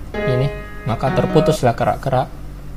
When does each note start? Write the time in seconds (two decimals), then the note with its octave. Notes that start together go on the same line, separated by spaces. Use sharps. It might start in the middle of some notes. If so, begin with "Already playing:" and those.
0.14 G#3 G#4
1.07 F#3 F#4
1.29 D#4